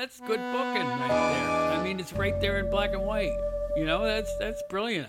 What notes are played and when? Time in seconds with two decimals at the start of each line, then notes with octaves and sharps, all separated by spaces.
0.17 B3
1.09 E2 D4 D#5 G#5 D6
2.14 F1 F2 D5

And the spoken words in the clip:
That's good booking right there. I mean, it's right there in black and white. You know, that's that's brilliant.